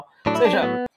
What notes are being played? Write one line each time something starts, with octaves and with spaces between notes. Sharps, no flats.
A2 F#3 D4
E4
D4
C4
A2 F#3 B3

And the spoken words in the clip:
Ou seja,